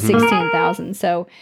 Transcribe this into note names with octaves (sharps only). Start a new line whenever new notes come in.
A#3
A#4
G#4
A#4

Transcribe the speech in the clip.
16,000 so